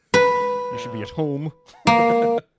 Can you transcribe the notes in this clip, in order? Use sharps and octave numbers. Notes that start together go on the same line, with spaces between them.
B4
A#3